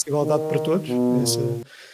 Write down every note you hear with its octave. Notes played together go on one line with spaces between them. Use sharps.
D#3
B2
A#2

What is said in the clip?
igualdade para todos, essa,